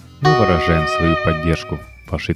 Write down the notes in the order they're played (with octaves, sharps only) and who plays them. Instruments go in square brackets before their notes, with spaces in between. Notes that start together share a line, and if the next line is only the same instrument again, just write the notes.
[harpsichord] F#4 [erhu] D#5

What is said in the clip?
мы выражаем свою поддержку вашей